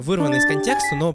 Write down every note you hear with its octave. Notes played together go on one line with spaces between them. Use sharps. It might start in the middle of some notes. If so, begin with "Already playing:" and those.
D4
A6
G4
G#5
B6